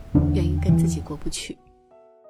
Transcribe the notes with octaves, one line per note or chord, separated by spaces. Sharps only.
E2 D3 D4
E3